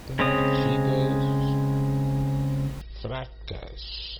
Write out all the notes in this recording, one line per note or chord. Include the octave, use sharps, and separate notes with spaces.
C#3 G#3 C4 C#5 D#6